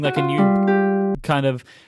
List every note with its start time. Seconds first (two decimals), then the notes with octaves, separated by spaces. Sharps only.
0.05 F#4
0.16 F4
0.38 G3
0.67 G4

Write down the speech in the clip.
like a new kind of